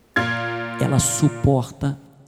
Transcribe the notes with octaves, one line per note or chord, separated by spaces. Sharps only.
A#2 F4 G#6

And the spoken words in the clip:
Ela suporta